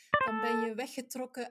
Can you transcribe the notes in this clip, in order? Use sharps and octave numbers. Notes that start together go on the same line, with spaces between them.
D5
C5
A4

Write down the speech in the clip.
dan ben je weggetrokken